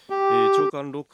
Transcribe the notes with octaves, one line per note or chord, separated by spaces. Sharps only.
G4